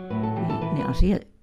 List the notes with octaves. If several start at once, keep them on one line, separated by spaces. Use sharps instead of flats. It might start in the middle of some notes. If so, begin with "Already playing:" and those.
Already playing: F#3
A2 B4
A4
E3 G4
A4
E3 B4
B4